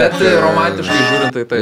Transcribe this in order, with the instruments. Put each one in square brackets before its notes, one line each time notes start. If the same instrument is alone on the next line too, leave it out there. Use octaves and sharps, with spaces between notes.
[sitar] F3 C#4
[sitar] B2 G#3 D4 [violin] A6 F7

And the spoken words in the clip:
Bet e, romantiškai žiūrint, tai taip.